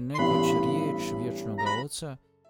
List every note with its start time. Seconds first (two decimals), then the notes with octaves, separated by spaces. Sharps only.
0.15 C6
0.18 A1 G2 E3 G3 B3 B5
1.58 A#5
1.66 B5